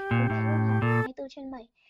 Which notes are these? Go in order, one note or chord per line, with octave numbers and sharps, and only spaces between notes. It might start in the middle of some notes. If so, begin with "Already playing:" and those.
Already playing: G4
A#2
A2
A#2 A4